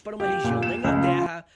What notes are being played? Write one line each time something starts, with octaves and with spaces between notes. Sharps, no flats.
G4
A#2
E7
C#2
F4